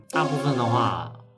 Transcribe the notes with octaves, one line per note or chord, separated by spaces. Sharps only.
C4 C#4 F4 C#5